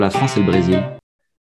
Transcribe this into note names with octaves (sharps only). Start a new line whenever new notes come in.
C3 G4
F4
D#4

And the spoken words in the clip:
la France et le Brésil?